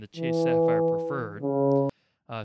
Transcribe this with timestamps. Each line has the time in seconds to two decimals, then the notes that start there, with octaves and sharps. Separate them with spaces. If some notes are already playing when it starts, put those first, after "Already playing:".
0.17 E3
1.42 C#3